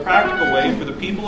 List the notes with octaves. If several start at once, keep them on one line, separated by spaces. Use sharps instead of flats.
F5
F#4
F#5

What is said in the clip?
practical way for the people